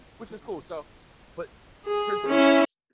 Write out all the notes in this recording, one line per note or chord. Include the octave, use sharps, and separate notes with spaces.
G#4
C#4 E4